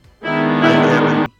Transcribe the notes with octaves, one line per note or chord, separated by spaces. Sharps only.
D#3 G#3 B3 D4 E4
E4